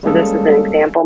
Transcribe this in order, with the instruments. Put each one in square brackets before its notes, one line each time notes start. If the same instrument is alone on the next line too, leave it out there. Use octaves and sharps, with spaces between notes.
[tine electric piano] G3 G#3 A#3 C#4 G#4 A4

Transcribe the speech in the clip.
So this is an example.